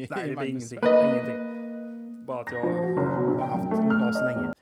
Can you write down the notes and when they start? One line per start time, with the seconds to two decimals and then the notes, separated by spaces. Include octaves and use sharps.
0.83 A#3 B4 D#5
2.47 A#6
2.63 F3
2.83 F#4
2.97 F#1
3.16 B2
3.27 A#1
3.41 G5
3.54 F#2
3.71 A3
3.90 F6
4.15 D#5
4.36 E2